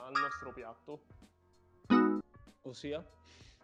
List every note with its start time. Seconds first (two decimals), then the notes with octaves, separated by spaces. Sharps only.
0.15 D6 D#6 F6 G#6 A#6
1.90 G#3 B3 D#4 F#4 E6